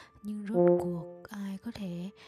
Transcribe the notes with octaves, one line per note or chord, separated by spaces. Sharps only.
F3